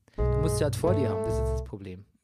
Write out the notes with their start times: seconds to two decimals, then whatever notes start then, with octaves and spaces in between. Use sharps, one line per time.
0.18 B1 G2 G#3
0.83 G2 A3 A#3
1.25 C2 A2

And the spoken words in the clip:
du musst sie halt vor dir haben, das ist das Problem.